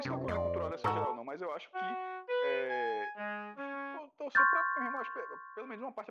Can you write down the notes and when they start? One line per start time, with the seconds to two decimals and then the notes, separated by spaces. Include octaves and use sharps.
0.05 F#2 C3
0.28 F2 D5 D#5 C6
0.84 G#2 F#4 A4 A#5 C#6 E6
1.74 F#4
2.28 B4
2.69 G#5
3.16 G#3
3.56 C#4
4.35 C6 C#6 F6 G6 A6